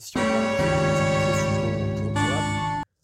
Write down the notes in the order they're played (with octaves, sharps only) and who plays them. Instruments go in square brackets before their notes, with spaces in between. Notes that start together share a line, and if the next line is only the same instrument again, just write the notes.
[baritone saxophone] G3 [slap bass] A3 B3 [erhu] C#5
[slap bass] G#1 C#2 G2 [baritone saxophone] G3
[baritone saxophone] D4 [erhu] C#6